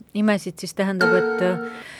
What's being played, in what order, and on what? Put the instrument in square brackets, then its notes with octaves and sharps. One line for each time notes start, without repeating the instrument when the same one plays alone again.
[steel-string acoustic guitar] A#3 A#4 F#5 [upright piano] A4 [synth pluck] F6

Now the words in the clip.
imesid siis tähendab, et